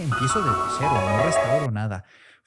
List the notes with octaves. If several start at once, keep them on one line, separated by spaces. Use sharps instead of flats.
D#6 F#6
C#6 E6
C#6 E6
G#5 B5
C#5
D#5
C#5 E5
C#5 E5